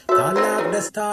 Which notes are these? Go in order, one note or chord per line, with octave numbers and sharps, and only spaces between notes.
F#4 A4 C#5 E5
C4 D#4 C5 D5
A3 E4 G#4 B4 C#5
D#5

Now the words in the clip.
ታላቅ ደስታ